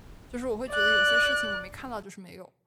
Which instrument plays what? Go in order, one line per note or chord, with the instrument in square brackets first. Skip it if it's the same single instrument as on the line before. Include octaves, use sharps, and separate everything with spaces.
[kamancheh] D5 F#6